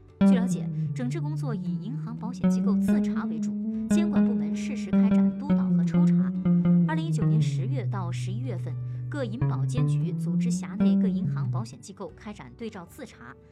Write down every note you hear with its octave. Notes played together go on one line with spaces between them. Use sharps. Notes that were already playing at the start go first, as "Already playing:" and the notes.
G3
F#3
E3
D#3
C3
C#3
D3
F#3
F3
E3
D#3
E3
F#3
F#3
G3
G#3
A3
G#3
A3
G#3
G#3
G3
G3
F#3
F3
E3
F3
F#3
F3
F3
E3
D#3
D#3
C#3
C3
B2
C#3
C3
D3
E3
F3
F#3
G3
F#3
C#3
B2